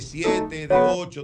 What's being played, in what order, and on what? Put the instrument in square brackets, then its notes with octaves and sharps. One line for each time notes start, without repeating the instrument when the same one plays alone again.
[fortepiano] A3 D#4 A4
[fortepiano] F#3 B3 F#4 B4 [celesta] C#5